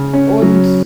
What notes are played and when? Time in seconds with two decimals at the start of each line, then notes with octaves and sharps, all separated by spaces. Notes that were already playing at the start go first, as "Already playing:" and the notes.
Already playing: C#3
0.13 C#4
0.42 F#3